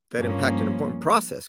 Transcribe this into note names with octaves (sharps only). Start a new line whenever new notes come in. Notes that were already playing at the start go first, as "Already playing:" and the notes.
G2 F3 A#3 C#4